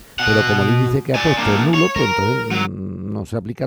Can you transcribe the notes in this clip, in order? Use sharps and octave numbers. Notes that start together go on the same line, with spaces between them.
B2 F#5
D5 G#5
A#3 D4
C#5
A#4
F#3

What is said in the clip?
pero como el índice que ha puesto es nulo, pues entonces mm, no se aplica